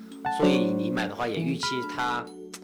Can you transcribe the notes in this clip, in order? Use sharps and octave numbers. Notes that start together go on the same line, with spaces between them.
F#5 A5
F#3 D4 C5
E3
B5 F6